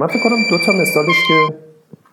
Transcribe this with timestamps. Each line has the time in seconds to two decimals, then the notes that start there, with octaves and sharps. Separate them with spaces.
0.13 D7
1.09 C6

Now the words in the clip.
من فکر کنم دو تا مثالش که